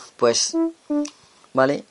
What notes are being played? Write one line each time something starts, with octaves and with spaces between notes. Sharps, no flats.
E4
D4